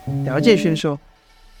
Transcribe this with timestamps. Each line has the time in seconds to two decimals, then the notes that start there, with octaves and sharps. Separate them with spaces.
0.07 C#3
0.39 G#3 D4